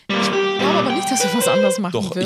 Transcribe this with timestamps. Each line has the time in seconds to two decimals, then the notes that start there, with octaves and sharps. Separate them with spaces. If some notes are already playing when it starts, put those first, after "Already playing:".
0.10 G3 A#3
0.33 G4
0.60 A#2 G3
0.90 G5
1.21 B4
1.42 C5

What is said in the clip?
Ich glaube aber nicht, dass wir was anders machen Doch, würden.